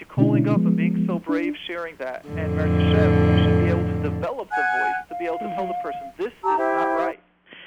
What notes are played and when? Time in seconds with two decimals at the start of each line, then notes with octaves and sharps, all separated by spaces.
0.17 B2 D3 G#3 C#4 D4 E4
0.56 F3 G#3 B3
1.29 D4
2.29 F2 A2 D3
4.51 F#5 G#5 F#6
5.10 F5
6.43 G4 A5 A#5 E6
6.57 E4 G4 C5 E5